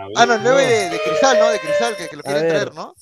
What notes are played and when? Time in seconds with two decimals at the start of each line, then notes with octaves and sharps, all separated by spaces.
0.17 G4 G5
0.55 F5
0.91 A4 D#5
1.04 A#4
1.16 D5
1.29 C5 D#5
1.66 D5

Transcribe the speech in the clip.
Ah, no, el 9 No. de, de Cristal, ¿no? De Cristal, que, que lo quieren ver, traer, ¿no?